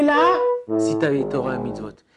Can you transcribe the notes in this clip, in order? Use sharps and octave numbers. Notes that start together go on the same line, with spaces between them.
B4
A2
G#1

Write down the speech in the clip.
là si tu avais Torah et mitzvot.